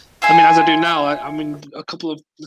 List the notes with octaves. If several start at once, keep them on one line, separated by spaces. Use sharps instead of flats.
F4 E5 G#5